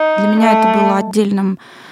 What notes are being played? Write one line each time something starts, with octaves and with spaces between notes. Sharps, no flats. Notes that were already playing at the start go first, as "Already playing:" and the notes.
Already playing: D#4
A3